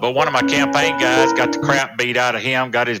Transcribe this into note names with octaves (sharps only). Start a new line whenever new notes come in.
B4
C#4
C#4
B4
E4
A#4
D4
D3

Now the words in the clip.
But one of my campaign guys got the crap beat out of him, got his